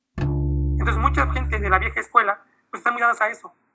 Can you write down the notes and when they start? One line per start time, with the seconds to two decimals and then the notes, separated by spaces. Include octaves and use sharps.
0.18 C#2 D4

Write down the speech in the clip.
Entonces mucha gente de la vieja escuela pues están muy dadas a eso.